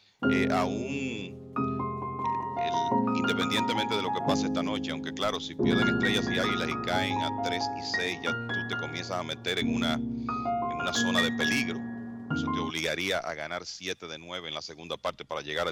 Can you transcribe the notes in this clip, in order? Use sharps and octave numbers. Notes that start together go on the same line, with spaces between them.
F2 C3 G#3 C4 F6
F2 C3 G#3 D#6
C6
C6
C6
A#5
A#5
F5
A#5
A#2 G#3 C4 A#5
D#6
F6
D#6
A#5
G#5
A#5
G#5
F5
F2 D#3 G#3 C4 G#5
C2 A#2 F3 G#3
G#6
F6
A#6
G#6
D#6
F6
D#6
G#2 G#3 C4 G#5
G#5
A#5
F5
G#5
A#6
A#2 A#3 F6
G#6
F6
C2 A#2 A#3
D#6
F5
C6
F6
A#2 A#3 G#6
A#6
G#6
F2 D#3 A#3 F6
C6